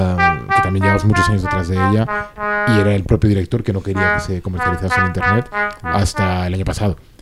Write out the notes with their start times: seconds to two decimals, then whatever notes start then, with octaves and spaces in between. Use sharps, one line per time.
0.19 G4
0.50 G4
0.82 D#4
1.13 F4
1.45 D4
1.77 C4
2.08 G#3
2.38 G#3
3.96 G#3
4.59 B3
4.91 B3
5.21 B3
5.53 G#3
5.85 B3
6.16 D4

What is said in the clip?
que también llevamos muchos años detrás de ella, y era el propio director que no quería que se comercializase en Internet hasta el año pasado.